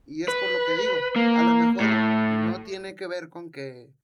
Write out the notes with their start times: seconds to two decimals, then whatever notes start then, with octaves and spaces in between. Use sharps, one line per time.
0.28 B4
1.16 A#3
1.80 A2